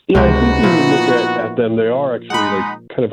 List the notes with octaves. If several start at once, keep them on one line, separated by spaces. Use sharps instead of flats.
C#2 C3 G#3 B3 D#4 F#4 G4
A#2 F3 E4
G#3 D#4 F#5 B5